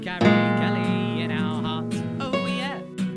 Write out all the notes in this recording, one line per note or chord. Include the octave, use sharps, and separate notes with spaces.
A#2 G#3
C#5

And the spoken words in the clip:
carry Kelly in our hearts. Oh, yeah,